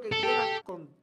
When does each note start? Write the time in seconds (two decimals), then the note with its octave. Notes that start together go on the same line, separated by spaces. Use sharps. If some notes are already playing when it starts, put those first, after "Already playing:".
0.12 A4
0.23 G4 A4